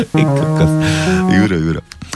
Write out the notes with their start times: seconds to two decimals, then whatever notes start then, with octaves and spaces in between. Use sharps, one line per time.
0.14 D#3
0.28 C#3
0.41 D#3
1.07 F#3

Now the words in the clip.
Kokos. Juro, Juro.